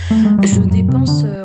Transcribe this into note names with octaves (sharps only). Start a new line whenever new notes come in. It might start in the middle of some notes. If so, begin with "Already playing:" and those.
Already playing: F2
A3
G#3
G3
F#2 A#2 F#3
F#2 F#3
C3 C4
D3 D4